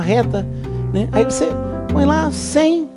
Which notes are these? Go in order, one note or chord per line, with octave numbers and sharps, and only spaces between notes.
B2
D#1 C3
B1
F#1
E2 F#3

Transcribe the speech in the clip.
reta, né? Aí você põe lá 100,